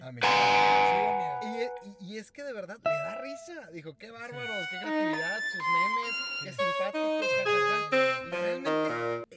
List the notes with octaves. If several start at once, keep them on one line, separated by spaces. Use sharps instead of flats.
B4 F#5 G#5 A#5
E5
F#5
D#4
A6
C6
F6
C#5
D#4
C5
G#4
C4
F3
D#3
A#2